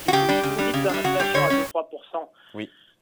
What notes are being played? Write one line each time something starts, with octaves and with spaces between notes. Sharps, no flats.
F#4
C#3 G4
G3 D4
C#3
G3 D4
C#3
G3 D4
C#3 F#4
G3 D4 G4
D3 C#5
G3 C#4